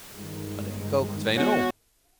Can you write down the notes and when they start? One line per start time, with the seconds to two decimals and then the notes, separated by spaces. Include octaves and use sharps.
0.13 G1 D#3 G#3
1.36 B3 F#4 C#5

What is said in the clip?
2-0. Dat denk ik ook.